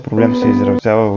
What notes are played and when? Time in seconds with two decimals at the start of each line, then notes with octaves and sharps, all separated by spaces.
0.18 B3
0.42 B3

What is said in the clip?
проблем се изразява